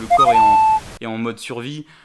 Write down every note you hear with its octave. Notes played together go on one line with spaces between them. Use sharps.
F5
D#6
F5
A5